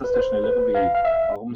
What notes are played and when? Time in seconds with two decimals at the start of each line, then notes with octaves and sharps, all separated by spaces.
0.04 B4
0.14 C5
0.44 B4
0.75 F5
0.95 F5
1.05 E5